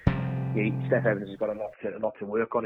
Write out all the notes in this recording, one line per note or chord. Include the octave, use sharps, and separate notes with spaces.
C3 F3 G3